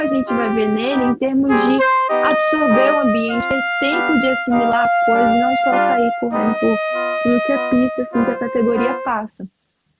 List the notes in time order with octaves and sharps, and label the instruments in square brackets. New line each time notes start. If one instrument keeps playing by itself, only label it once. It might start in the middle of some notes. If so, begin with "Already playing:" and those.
Already playing: [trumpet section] D#5
C4 F4 G4
B3 D#4 G4
G3 C4 G4 G#4
C5
B3 D#4 G4 D#5
G#3 C4 D#4 G4
C4 F4 F5
B3 D4 G4
B3 D#4 G4 F5
G3 D4 G4
G3 D4 F4
G3 B3 D#4 D#5
B3 F4
B3 F4
G3 B3 F4 C5
B3 F4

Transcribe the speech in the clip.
a gente vai ver nele em termos de absorver o ambiente, ter tempo de assimilar as coisas e não só sair correndo por tudo que é pista, assim, que a categoria passa.